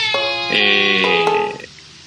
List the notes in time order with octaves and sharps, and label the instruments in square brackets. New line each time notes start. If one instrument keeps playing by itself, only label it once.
[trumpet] F4 [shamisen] C#5
[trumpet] F#4
[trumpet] G#4 [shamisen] B4
[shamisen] A4